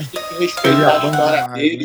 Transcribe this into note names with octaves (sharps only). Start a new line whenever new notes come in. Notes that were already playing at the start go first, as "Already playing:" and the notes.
D#5
F5
C4 E4 G4 E5
F#5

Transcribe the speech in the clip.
gente tem que Seria respeitar a bom história demais, dele né?